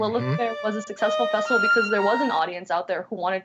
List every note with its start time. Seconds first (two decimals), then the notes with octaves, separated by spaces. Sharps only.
0.15 D5
1.00 D#5
1.48 F6
1.99 A#5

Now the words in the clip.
Lilith Fair was a successful festival because there was an audience out there who wanted